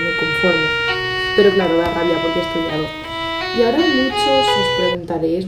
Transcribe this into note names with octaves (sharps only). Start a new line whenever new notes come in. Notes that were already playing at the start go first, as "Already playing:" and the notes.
Already playing: A#4
F#4
E4
D#4
E4
F#4
F#4
G#4
B4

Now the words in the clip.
me conformo. Pero claro, da rabia porque he estudiado. Y ahora muchos os preguntaréis,